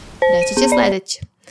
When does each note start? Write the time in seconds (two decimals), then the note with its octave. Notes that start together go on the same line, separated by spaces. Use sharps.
0.22 C5
0.42 D#7
0.57 B3
0.72 D5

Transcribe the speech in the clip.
reći će sledeće.